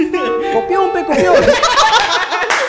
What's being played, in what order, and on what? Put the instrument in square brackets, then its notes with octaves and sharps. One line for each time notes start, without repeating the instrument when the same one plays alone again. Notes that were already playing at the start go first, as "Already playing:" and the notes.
Already playing: [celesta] D#4
[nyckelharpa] F#4
[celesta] A#4
[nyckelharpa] G4
[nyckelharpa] A4 [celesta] G5
[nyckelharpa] A#4 [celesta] C#5